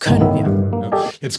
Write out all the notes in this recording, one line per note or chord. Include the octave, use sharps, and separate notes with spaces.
G1 C2 D#3
A2 D#3 B3 E5
G2
A#3
G4 A4 D5 D#5 G#5